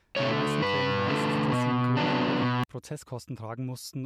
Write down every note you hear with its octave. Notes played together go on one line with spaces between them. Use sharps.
D3 A3 C#5
G2 B4
D3 A3
B2
F#3 B3 D4
B2